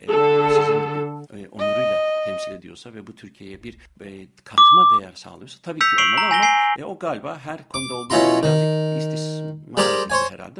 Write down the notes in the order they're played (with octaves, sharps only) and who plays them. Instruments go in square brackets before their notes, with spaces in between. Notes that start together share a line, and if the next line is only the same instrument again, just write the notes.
[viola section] D3 A4
[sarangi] D#5
[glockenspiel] D6
E6 G6 B6 C#7 F7
C#6 C7 D7 F7 F#7
A#5
G#5 A#6 G7
G#5 C7 D7 G7
[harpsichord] D6
B2 C#4 E4 F4 A#5 C6
D#3
G3 G4 G#4 A#4 C5
C5 C#5 G#5